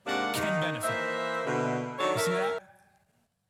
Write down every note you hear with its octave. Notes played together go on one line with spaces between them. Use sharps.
G#2 C3 A#3 D4 D5 F#5
D#3 D#4
E3 A#3 C5 E5
B2 D3
D#3 F#3 D4 A4 C#5
A#4 E5